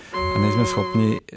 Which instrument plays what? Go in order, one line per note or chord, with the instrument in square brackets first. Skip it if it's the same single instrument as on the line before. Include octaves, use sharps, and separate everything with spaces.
[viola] F#3 C6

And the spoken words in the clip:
a nejsme schopni